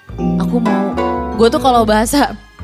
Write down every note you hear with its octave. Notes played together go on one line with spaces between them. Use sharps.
F3 F#3 B3 D#4 G4
E3 B3 D4 E4 F#4
F4 A4 B4 C#5 F#5
B3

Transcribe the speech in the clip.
aku mau gue tuh kalau bahasa